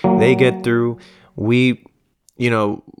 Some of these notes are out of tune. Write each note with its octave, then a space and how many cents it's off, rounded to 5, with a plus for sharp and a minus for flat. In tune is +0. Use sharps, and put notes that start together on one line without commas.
F#3 +20 A#3 -25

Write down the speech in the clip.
They get through. We, you know,